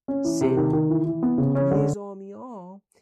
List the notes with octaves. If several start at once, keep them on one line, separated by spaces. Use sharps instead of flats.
C#4
E3
C3
D#3
D#3
E3
E3
B3
C#3
C#4
D3